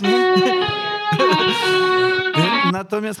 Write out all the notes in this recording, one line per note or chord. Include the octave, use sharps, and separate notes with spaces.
F#4
G#4
F#4
D#4
F#4
A#4
F#4
D#4
A#3
C#4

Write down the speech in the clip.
nie? Y, natomiast